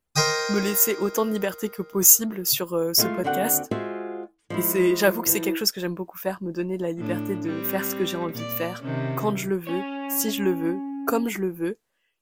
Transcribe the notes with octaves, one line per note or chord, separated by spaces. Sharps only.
A#4 C5 D#5 G5 D#6
G#3 A3 E4 F4 F5
D#2 D3 C4 F#4 F#5
G#3 F4 F#4 G#4 C5 E5
F3 G#3 E4
E3 F3
A2 D4
G3 C4
A#2 D5
C3 D#3 C#4
C#4 C#5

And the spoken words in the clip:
me laisser autant de liberté que possible sur ce podcast. Et c'est, j'avoue que c'est quelque chose que j'aime beaucoup faire, me donner la liberté de faire ce que j'ai envie de faire, quand je le veux, si je le veux, comme je le veux.